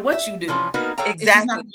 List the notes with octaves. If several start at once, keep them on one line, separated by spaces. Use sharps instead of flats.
E5
C3 E3 F3 C#4
A#3 B3 D#4 F#4 A#4 B4
G#4 A4 C#5 F5 G5 A#5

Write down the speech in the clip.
what you do. Exactly.